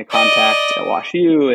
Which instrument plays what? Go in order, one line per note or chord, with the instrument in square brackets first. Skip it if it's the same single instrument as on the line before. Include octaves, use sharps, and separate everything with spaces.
[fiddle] D5 D#5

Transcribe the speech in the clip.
of contact at WashU